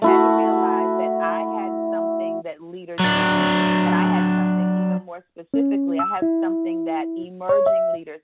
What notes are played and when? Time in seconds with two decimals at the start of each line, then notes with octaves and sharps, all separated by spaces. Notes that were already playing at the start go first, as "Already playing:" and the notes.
0.02 A3 E4 F#4
3.00 F#3 D4
5.54 C#4
5.99 E6
6.22 E4
7.49 C#5
7.66 E5